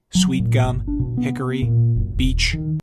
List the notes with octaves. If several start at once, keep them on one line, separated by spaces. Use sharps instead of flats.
F#3
A#2
G1
D4
B2
B3
A#2
F#1
D#1
D#3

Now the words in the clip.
sweet gum, hickory, beech,